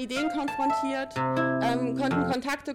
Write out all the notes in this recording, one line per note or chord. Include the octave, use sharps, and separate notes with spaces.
F5
A5
E5
C3
E4
F2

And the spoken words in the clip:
Ideen konfrontiert, ähm, konnten Kontakte